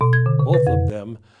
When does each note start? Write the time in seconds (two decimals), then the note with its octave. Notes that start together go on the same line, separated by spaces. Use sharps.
0.01 B2
0.13 G#6
0.26 D3
0.39 C#3
0.54 B4
0.67 F2